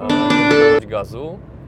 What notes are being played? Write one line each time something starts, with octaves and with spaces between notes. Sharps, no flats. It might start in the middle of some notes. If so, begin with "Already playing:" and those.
Already playing: B3 A4
D4
D4
A4